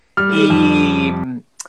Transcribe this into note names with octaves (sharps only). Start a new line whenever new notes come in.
G3 F6
F2